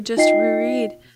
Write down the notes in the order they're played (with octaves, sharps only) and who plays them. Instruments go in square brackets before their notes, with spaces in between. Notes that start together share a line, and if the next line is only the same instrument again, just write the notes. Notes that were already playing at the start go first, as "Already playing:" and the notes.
[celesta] D#4 F4 D#5 G5 C7